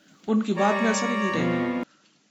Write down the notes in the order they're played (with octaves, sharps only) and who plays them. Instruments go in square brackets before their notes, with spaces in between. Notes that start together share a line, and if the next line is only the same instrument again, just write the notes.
[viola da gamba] G3 [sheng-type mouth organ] C#5 D5 A#5
[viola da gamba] F2 B2 F3